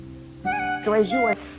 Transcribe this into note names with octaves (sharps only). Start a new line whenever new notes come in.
F#5
G#5
F#5
F5